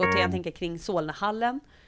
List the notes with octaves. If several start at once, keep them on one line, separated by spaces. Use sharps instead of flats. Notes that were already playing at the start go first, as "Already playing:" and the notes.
F#2 A#4 C#5